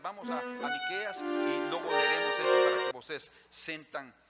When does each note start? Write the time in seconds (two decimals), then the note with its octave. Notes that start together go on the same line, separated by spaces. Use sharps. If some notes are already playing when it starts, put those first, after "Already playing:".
0.24 B3
0.63 F#5
1.18 D4 F4 G4
1.89 G#4 A#4 D5 G5 A#5
2.39 F#4 A#4 C5 D5 A#5